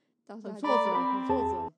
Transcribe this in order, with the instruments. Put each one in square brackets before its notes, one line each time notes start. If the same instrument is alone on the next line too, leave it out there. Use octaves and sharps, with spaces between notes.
[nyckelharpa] D5 [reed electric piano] A#5 B5
[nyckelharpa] C4 [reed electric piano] B5
[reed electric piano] E2 G#4 A5